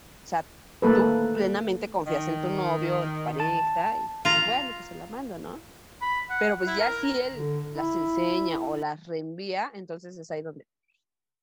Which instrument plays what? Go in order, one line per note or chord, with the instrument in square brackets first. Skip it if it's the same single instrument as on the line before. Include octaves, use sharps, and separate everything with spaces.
[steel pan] A3 A#3 A4 B4
[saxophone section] D#3
[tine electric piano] A5
[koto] F4 A#5
[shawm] B5
F#5
E4
A#4
[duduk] D3
E4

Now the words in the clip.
sea, tú plenamente confías en tu novio, en tu pareja, y dices, bueno, pues se la mando, ¿no? Pero pues ya si él las enseña o las reenvía, entonces es ahí donde